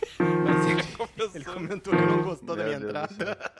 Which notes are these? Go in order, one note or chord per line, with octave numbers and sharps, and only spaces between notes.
D#3 F3
D#3 F3
D#3 F3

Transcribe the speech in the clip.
Mas ele, ele comentou que não gostou da minha Deus entrada.